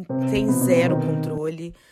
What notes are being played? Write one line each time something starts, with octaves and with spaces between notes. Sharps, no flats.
C3 C4
B2 B3
B2 B3
C3 C4
D#3 D#4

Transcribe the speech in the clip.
tem zero controle,